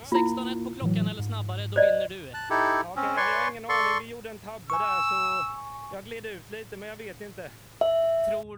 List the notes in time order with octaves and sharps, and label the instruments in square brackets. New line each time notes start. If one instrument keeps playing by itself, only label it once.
[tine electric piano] A#3 [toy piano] E4 F4
[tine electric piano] A2 E3 F#3
G#2
[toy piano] C5 D5 D#5
[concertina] A5 F#6
D#4 E4 G4 A4
C4 C#4
B4 C#5 D5 G#5 C6 C#6
A4 D5 C6 C#6
[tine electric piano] G#5 C#6 [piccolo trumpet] E6
[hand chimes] E5